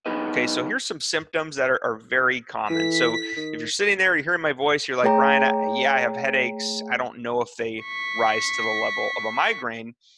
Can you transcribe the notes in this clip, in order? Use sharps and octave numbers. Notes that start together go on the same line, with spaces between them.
F#3 B3 D#4 G#4 B4 D#5
E3 E4 A4 B6
D#3
A3 G#4 C#5 G5 A#5
C#6 B6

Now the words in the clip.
Okay, so here's some symptoms that are, are very common. So if you're sitting there, you're hearing my voice, you're like, Brian, I, yeah, I have headaches. I don't know if they rise to the level of a migraine.